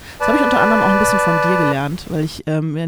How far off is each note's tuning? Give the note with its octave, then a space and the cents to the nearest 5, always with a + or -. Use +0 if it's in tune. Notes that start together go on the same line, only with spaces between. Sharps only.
B4 +0 D5 +0 A5 -20